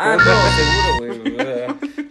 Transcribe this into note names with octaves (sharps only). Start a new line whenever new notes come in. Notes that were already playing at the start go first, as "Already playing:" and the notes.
B1 F#4 A#5 F6 A6